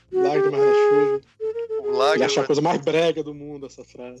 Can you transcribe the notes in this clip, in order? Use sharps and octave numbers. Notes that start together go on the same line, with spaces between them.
F#4
G4
G#4
A4
A#4
A4
G#4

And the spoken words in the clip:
Lágrimas na chuva. O Ele acha a coisa mais brega do mundo essa frase.